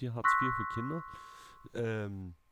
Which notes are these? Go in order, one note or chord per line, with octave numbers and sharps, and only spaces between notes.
C6 C#6 E6 F#6 A#6 B6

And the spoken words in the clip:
wie Hartz IV für Kinder. Ähm,